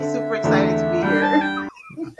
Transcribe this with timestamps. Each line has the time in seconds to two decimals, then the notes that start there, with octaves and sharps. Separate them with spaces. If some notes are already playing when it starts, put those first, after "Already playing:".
Already playing: D3 C4 A4 E5
0.44 E2 D3 A3 C4
1.02 G3 D4 G4 G5
1.22 A5
1.42 G5